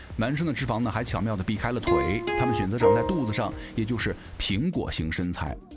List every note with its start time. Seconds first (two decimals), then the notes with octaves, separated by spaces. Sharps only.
1.87 F4
2.27 G#4
2.80 D#4 A#4 C5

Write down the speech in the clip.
男生的脂肪呢还巧妙地避开了腿，他们选择长在肚子上，也就是苹果型身材。